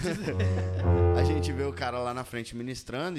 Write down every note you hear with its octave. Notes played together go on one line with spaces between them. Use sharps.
F#2
F2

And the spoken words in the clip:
dizer. a gente vê o cara lá na frente ministrando